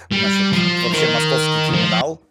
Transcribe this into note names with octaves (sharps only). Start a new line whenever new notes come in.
G3
F3
D#3
F3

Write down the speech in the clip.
значит, вообще московские криминалы криминал.